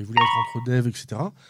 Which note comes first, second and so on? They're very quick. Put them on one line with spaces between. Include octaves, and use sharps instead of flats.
A#5 C#6 B5